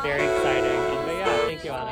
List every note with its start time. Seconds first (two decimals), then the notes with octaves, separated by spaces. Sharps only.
0.19 A2 E4 F#4
1.26 A#2 A4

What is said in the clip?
Very exciting. Um, but yeah, thank you, Anna.